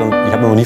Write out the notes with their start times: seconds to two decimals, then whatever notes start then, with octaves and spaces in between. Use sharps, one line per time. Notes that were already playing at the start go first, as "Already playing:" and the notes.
Already playing: D4
0.12 B3 D5
0.33 B3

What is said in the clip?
und ich habe immer nie